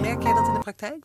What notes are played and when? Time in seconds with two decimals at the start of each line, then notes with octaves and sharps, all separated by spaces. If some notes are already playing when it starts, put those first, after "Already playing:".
Already playing: F#1 F2 C3
0.26 A#5